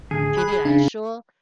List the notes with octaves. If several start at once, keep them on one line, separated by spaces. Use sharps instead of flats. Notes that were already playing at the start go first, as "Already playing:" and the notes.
A2 D3 G#4
G#5 B5 F#6
C#3 D4